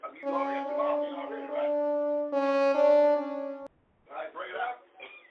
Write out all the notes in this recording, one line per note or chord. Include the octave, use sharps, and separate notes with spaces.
C#4
D4
C#4
D4
C#4
D4
C#4